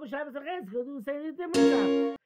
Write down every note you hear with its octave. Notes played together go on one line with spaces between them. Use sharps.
C#4 F4 A#4 C#5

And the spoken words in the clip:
B'Shabbos Aches, because do say a different Shabbos.